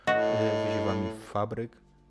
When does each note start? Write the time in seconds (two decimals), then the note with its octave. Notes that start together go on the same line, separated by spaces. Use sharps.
0.07 A2 F#4 D#5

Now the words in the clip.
e, wyziewami fabryk.